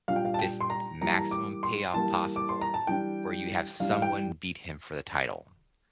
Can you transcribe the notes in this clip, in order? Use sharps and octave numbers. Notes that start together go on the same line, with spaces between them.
A#2 G3 D4 F5
G5
F5
A5
G5
C6
A#5
E3 G3 A#3 A#5
A5
A#5
D6
C6
E3 G3 A#3 A5
D6
C6
A#5
A5
E3 G3 D4 G5
E3 G3 D4 F5
F5
G5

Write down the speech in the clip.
this maximum payoff possible where you have someone beat him for the title.